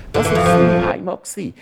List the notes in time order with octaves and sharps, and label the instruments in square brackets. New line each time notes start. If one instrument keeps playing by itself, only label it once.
[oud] D3
E3
F2
F3